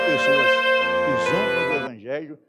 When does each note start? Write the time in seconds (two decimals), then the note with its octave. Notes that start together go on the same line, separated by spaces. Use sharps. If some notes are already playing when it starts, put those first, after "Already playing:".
Already playing: G3 A#3 C5
0.34 A#3
0.79 F2 C5
1.24 C3 B4
1.70 A#3